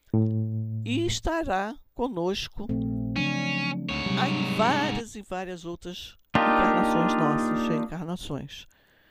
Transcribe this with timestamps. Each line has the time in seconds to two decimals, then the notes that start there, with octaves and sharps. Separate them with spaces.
0.14 A2
2.69 A#1 A3 C4
3.16 C#3 F3 F#3 C#4 D4
3.89 D2 G#2 C#5
4.06 C3 F#3 G3
6.35 A#3 D4 D#4 F4 G4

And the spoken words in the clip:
e estará conosco em várias e várias outras encarnações nossas, reencarnações,